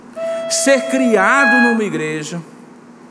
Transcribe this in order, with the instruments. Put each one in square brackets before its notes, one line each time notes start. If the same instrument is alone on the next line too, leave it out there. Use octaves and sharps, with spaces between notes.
[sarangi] E5
[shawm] G#5